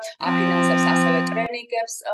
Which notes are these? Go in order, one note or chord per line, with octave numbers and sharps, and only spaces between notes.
F3 C4